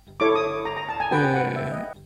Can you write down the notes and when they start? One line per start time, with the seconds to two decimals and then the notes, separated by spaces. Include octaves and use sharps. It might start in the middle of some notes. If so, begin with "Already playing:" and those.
0.20 E4 A4 C#5 D6
0.35 D#6
0.65 A#5
0.77 A#5
0.89 A5
1.00 G#5
1.11 F#4 B4 G5
1.34 F#5
1.56 E5
1.72 D#5